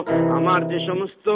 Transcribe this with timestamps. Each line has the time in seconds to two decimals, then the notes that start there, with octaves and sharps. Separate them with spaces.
0.07 C3 E3 D#4 E4 A#4